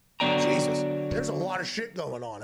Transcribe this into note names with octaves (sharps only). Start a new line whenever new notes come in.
D3 F#3 B3 D5 G5 A#5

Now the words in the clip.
Jesus, there's a lot of shit going on.